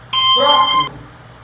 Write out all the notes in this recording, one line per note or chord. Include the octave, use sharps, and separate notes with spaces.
C6